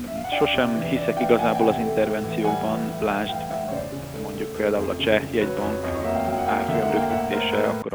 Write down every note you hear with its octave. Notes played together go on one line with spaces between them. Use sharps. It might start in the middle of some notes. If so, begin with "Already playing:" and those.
E5
F5
F#5
D4 F5 G5
C3
E3
D4
E3 F5 G5
E3 F#5 G#5
G5
C3 F#5 G#5
A3
A2
E3
G3 F#5 G#5
E3
E3
A2
E3 F5 G5
A2 E5 F#5
C#5
C#3 C5 D5
C#3
A3
A3
A3
F2
C#3
C#3
F#3 B4 C#5
F2 B4 C#5
F2 C#5 D#5
C#5 D#5
A#3 E5 F#5
F5 G5
F#3 F5 G5
F#5
A#3 F5 G5
D3 E5 F#5
E5 F#5
A#3
F5 G5
A2 E5 F#5
A2 A#4 C5
A2 A4 B4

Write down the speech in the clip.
sosem hiszek igazából az intervenciókban, lásd mondjuk például a cseh jegybank árfolyam rögzítése, akkor